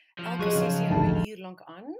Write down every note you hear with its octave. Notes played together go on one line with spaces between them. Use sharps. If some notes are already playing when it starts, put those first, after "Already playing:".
F3
F#3 G#4 D#5
C#3
A1 D2 A5